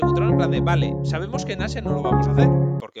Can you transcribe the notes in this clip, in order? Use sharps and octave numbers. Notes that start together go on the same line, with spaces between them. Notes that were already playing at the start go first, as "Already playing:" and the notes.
C#2 F4
C#3 F3
C#2
C#3 F3
D2
D3 F#3
D2
D3 F#3
F#4
C#2 G#4
C#3 F3